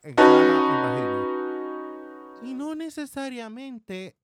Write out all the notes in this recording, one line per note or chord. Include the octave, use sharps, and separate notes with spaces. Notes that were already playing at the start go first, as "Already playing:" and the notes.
C#4 D#4 F#4 B4 A5